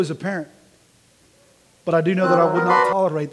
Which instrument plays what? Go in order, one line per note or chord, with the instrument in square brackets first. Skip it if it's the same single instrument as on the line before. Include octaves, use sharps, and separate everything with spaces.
[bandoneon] D#3 C4 F#6
F#3
B3 A#4
F#4 B4 D5 A5 B5 C6